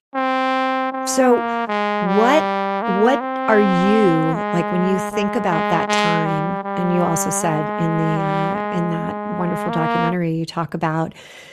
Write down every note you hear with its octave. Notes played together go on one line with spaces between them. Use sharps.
C4
C4
A#3
G#3
G3
A#3
C4
G#3
G#3
G#3
G#3
G3
G3
G#3
G3
G#3
A#3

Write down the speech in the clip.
So, what what are you like when you think about that time and you also said in the uh, in that wonderful documentary you talk about